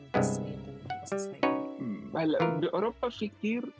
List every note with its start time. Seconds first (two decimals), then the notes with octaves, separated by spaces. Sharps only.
0.14 C2 G2 G#3 B3
0.90 F#5
1.12 G3
1.43 C#4 D#4 F#4 B4 C#5
2.40 E3 F4 A#4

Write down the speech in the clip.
والتسويق وهالقصص هي يعني؟ هلا بأوروبا في كثير